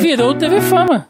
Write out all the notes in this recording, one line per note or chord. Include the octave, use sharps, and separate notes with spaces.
B2 F#4
D4
E4
B2 F#4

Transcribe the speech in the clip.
Virou o TV Fama.